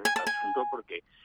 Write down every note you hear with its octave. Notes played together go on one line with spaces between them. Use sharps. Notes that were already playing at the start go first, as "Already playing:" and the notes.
G#5
A5
G#5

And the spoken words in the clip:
el asunto porque